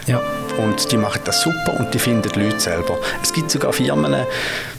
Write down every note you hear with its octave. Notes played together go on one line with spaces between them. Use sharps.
D3 A3 C4 D5
C5
D5
F5
D3 F3 A3 C4
D5
D5
C5
D3 G3 C4 F4
A4
C5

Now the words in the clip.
Ja. Und die machen das super und die finden die Leute selber. Es gibt sogar Firmen,